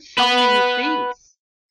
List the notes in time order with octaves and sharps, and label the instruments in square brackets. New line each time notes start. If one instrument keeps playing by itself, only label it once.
[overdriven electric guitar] B4 F#5